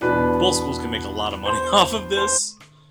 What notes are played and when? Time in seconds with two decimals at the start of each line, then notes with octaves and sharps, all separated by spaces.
0.01 E2 B2 B3 D4 B4
1.46 C5
2.17 C5